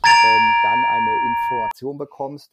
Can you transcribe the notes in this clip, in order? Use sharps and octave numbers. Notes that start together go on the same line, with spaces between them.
A#5 G#6 A6 D7 F7